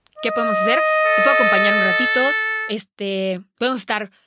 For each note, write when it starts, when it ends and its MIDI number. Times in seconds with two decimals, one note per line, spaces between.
0.18 2.20 75
1.06 2.68 69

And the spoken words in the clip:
¿Qué podemos hacer? Te puedo acompañar un ratito, este, podemos estar